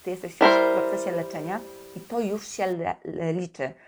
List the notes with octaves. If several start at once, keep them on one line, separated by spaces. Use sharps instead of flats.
G3 E4 A#4 C5